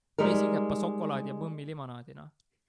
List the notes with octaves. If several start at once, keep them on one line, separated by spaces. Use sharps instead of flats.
G3 G#3 D#4 A#4